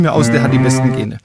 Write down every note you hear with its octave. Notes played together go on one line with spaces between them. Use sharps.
A#2
C3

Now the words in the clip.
mir aus, der hat die besten Gene.